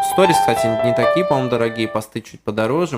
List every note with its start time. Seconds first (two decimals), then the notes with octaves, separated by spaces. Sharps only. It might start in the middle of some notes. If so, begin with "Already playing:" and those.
Already playing: G5
0.12 G5
0.24 A5
0.34 G5
0.57 E5
0.79 E5
1.03 D5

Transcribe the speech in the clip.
сторис, кстати, не такие, по-моему, дорогие, посты чуть подороже.